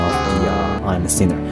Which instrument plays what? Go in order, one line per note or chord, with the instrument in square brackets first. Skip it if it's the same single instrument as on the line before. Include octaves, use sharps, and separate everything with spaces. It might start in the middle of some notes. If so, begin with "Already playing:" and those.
Already playing: [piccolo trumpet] G#4
[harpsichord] C3
G2
[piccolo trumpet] G#4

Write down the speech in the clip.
of the I'm a Singer，